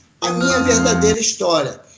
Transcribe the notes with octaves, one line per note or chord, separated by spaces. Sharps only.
F3 D#6
F2 F6
D#6
F2
C6
F2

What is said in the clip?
a minha verdadeira história.